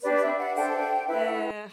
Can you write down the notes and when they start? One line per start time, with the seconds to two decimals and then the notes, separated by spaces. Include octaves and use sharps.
0.03 D4 G4 B4 D5
0.21 E5
0.38 F#5
0.55 D4 A4 C5 G5
1.07 E4 B4 E5
1.25 F#5